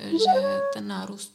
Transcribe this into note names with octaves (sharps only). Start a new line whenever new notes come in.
E4
A4
F#5
C5
C#5